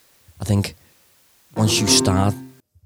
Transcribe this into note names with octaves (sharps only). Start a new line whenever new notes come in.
E2
A#2
G2
C3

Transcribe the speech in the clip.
I think once you start,